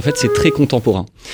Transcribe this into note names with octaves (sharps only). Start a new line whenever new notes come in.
B4
B4
G#4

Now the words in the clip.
fait, c'est très contemporain.